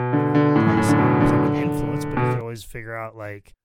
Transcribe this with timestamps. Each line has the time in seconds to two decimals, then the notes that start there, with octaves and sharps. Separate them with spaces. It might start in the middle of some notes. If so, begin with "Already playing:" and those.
Already playing: B2
0.13 D3
0.35 D3
0.56 A2
0.66 F#2
0.77 A2
0.88 D3
0.99 B2
1.21 D3
2.17 B2